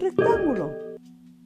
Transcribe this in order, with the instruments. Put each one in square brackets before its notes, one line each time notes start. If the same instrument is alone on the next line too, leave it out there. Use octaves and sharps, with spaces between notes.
[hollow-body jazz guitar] G4 D#5 [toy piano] A4 D5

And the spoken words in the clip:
rectángulo.